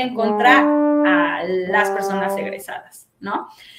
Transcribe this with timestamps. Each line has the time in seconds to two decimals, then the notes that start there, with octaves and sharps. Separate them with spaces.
0.15 G#3
0.45 D4
1.69 G3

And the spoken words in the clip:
en contra a las personas egresadas, ¿no?